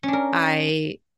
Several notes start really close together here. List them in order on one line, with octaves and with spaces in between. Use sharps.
C#4 D4 A#4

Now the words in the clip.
I